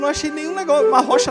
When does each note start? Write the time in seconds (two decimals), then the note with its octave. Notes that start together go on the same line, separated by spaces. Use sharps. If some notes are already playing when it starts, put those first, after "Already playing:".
0.80 A4
1.10 B4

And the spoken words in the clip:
não achei nenhum negócio, uma rocha